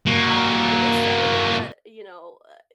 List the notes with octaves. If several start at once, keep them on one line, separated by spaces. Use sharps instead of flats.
A#3 F#4